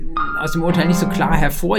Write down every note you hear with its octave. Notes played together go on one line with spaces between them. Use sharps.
D#6 F6
F3 G3 G#3 F4 C5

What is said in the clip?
aus dem Urteil nicht so klar hervor.